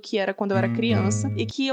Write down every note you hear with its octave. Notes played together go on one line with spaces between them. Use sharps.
A#2
G#2